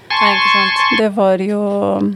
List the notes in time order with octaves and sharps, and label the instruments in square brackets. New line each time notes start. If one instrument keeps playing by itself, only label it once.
[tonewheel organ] G#5 A5 C6 C#6